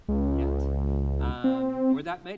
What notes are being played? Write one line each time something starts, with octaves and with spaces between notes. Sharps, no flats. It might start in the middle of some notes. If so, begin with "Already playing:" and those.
C#2
C4